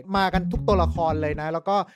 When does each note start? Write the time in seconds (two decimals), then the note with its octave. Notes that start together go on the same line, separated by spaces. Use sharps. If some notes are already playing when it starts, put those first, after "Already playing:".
0.15 D#4
0.34 F3
0.55 C#3
0.70 D#2
0.95 C#3
1.10 F#2
1.33 D#4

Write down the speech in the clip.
มากันทุกตัวละครเลยนะ แล้วก็